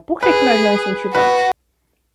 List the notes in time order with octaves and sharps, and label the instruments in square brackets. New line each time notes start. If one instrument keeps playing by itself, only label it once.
[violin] G#4 [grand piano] B4
[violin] F#4 [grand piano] B4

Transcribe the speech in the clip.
Por que, que nós não incentivamos?